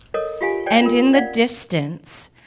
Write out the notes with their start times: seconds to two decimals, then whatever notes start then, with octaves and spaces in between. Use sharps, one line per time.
0.14 A4 A#4 C#5 D#5
0.41 F4 G4 F5 G#5
0.66 C#5 D5 G5 G#5
0.82 F4 A#4
1.13 D5 F5 F#5